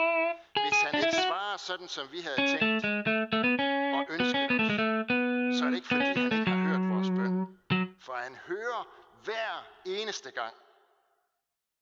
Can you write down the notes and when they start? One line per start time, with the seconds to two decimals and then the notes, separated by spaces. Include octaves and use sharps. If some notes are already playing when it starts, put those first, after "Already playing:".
Already playing: E4
0.57 G#4
0.72 G#4
0.94 D4
1.02 E4
1.13 E4
1.18 F#4
2.38 C#4
2.61 A3
2.84 G#3
3.07 A3
3.33 A3
3.44 B3
3.59 C#4
4.20 B3
4.34 C#4
4.50 B3
4.59 A3
4.70 G#3
4.78 A3
5.10 B3
5.91 B3
6.00 C#4
6.17 B3
6.31 A3
6.47 F#3
7.72 F#3